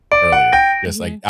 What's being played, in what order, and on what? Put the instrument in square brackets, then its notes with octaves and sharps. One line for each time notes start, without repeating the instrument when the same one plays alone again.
[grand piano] D5 [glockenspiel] D7
[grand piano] F#5
[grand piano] G5 [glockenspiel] A#6